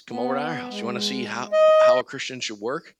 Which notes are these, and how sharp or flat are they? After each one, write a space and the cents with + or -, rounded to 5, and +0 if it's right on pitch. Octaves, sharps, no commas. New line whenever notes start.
B3 +5
G#3 -10
D#5 +10